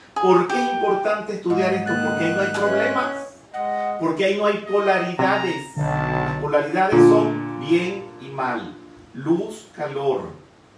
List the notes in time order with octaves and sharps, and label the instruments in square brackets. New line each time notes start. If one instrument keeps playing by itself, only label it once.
[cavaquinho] G#4
G4
[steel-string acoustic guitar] G#2
[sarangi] D#3 [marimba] A#3 A6 [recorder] F#6
[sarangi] C#4 [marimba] B4 D#5 E5
[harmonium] G#3 D#5 [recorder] F#5
[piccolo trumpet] D#5
[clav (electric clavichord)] C3 [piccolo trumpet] A#5
[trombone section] B1 [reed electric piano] D3 [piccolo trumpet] A5
[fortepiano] A#2 D3